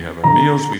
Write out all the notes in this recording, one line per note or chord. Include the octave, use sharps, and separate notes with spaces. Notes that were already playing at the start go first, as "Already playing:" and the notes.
D3 A#5